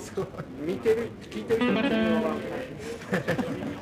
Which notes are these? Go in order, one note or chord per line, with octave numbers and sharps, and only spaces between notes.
B3
G3
A3
C#4
A3